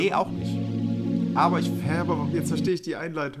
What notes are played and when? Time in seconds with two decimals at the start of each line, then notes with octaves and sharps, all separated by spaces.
0.20 A2 F3 A#3 C#4
1.73 G2 D3 F3 A#3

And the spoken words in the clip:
Nee, auch nicht. Aber ich Hä, aber jetzt verstehe ich die Einleitung.